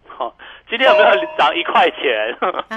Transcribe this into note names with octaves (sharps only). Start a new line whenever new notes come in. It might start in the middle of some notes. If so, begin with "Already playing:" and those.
D#5 A#5 B5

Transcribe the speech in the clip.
哦，今天有没有涨一块钱？